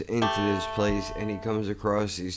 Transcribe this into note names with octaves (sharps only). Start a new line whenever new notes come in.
A3 G4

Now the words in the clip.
into this place and he comes across these